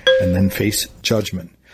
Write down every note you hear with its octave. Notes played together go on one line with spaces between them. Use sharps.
C5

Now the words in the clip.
and then face judgment.